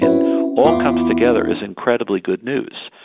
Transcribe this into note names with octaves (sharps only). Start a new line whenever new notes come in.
C4 C#4 E4 F#4 B4
E2 B3 F4 B5 D6
D4